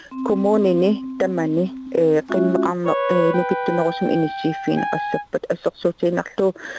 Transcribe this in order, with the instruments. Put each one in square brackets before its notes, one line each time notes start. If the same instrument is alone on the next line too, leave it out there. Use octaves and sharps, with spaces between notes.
[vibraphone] C4
G#3 C#4 F4 F#4 E5
[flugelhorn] B4 [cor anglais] C#5
[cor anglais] G5
[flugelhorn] G#5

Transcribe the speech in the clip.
коммунини тамани э qimmeqarne э нукиттунерусум иниссииффиин qassappat ассерсуутиинарлу